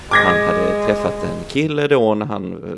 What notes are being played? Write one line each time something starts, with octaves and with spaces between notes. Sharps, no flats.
G#3 D6 G#6 A#6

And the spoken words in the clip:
han hade träffat en kille då när han